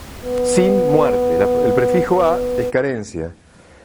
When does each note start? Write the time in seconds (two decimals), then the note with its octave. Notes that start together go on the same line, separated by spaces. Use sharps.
0.25 B3
2.07 B3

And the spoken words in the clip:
sin muerte. el prefijo a es carencia.